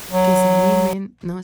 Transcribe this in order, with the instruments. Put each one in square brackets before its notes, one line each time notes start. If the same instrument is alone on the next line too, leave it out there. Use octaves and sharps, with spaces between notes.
[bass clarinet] F#3